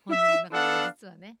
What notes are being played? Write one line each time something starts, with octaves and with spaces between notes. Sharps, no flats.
E5
B3 D4 A4 F5 F#5